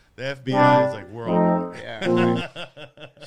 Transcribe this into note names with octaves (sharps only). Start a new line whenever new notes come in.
C3 G3 D4
F3 A3 C4 D#4
A#2 F3 C4